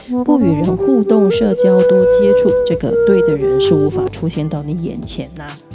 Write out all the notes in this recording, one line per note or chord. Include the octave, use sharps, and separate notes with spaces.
B3
B3
C#4
D4
F#4
G4
G4
A#4
A#4
B4
A#4
G4
F#4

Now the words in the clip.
不与人互动、社交、多接触，这个对的人是无法出现到你眼前呐、